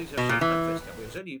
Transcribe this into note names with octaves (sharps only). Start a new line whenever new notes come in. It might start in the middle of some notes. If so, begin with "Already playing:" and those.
B2
A#2
E3